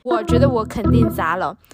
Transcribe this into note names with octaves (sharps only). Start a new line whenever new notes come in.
F4
E2 B2 E4
E2 B2 E4
E4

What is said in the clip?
我觉得我肯定砸了，